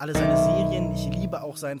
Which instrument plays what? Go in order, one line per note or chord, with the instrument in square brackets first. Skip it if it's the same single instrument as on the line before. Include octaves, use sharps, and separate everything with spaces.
[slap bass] B1 [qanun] D#3 D6 [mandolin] E4